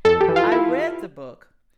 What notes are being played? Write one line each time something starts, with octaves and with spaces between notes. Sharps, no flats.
F2 A4
G4
E3
F4
E4